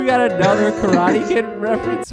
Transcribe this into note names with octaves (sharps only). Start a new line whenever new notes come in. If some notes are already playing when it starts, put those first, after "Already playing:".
Already playing: F#4
C#4 D#4
B3 C#4
A#3
A3 B3 E4
G3 A3
A#3 F4
G3 A3
G#3 A#3
B3 F#4
C4
A3 B3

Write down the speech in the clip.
We got another Karate Kid reference.